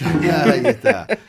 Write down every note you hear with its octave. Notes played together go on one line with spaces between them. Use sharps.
E2
D#3
F3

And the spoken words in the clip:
Ahí está.